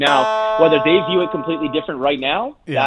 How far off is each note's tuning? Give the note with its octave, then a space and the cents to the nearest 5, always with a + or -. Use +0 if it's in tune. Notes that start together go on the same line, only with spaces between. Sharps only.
A3 -20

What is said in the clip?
Now, whether they view it completely different right now, Yeah.